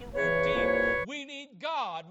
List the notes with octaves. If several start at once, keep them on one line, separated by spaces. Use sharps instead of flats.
E2 C#3 E3 B4 C#5
C2 A#2 F3 A#3